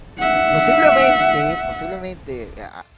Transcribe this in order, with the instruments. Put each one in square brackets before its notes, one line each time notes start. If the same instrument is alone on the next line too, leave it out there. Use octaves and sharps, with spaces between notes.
[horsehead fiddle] E5 F#5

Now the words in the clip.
posiblemente, posiblemente eh,